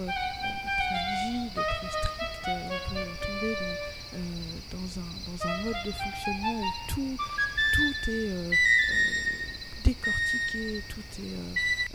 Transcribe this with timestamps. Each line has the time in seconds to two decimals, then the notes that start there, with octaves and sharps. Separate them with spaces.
0.08 G5
0.16 F#5
0.42 G5
0.66 G5
0.80 F#5
0.93 F5
1.07 F#5
1.56 D#5
1.68 E5
1.93 D#5
2.19 E5
2.44 F#5
2.69 C#5
2.95 D5
3.20 D5
5.40 D#5
5.48 E5
5.73 F5
5.99 G5
6.24 G#5
6.43 A5
6.62 A#5
7.19 D6
7.38 G#6
7.57 A6
8.52 B6
8.65 A#6
8.79 A6
8.92 A#6
10.04 A#6
11.56 B6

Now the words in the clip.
euh, très rigide, très strict. On peut tomber dans, euh, dans, un, dans un mode de fonctionnement où tout, tout est euh, décortiqué, tout est